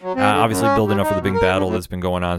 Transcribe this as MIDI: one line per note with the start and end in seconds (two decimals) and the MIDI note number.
0.01 0.12 54
0.16 0.30 60
0.31 0.41 50
0.47 0.61 42
0.61 0.77 61
0.85 0.96 55
1.02 1.19 63
1.19 1.31 47
1.34 1.50 70
1.53 1.62 50
1.65 1.76 45